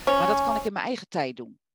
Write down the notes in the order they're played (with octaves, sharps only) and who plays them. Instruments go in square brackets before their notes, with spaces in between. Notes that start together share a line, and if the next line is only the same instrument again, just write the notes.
[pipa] C#4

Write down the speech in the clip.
Maar dat kan ik in mijn eigen tijd doen.